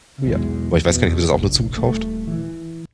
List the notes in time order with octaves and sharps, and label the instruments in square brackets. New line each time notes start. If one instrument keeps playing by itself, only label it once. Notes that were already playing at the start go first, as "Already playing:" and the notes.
[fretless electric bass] B1 E2 G#3
E2 B2
F1 A#1
D#1 A3
E3